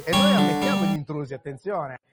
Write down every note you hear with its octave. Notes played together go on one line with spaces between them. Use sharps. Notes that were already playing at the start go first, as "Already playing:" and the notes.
G3 C#4 C#5
D3
G3